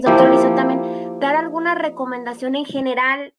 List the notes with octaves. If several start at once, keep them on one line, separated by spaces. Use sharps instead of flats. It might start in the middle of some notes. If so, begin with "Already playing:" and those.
F3 A#3 E4 G4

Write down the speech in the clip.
doctor Eliseo también, dar alguna recomendación en general